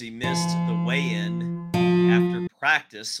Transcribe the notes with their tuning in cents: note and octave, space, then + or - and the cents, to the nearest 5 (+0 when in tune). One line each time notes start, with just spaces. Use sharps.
F3 -35
F3 +25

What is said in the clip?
he missed the weigh in after practice